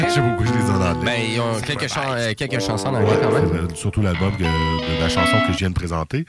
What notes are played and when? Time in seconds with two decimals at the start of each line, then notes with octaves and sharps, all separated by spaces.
0.03 F4
0.46 B2
2.49 G2
2.97 C3 D#3 A#3 A4
4.14 B1 C7
4.44 B3 A5 B5
4.79 G4 D#5
5.16 C#4 E5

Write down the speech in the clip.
je sais pourquoi je les en anglais. Ben, ils ont quelques, chan- euh, quelques chansons en anglais Ouais, quand même. surtout l'album de la chanson que je viens de présenter.